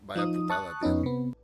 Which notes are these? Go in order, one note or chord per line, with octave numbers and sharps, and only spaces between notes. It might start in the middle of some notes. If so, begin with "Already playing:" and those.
F3 D#4 D#6
A5 C#6 D#6 F#6
F2 B3 C#4 D#4
C3 B3